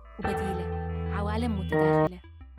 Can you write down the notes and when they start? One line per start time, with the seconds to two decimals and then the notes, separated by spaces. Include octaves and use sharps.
0.24 E2 A4 G5
1.72 D#3 A#4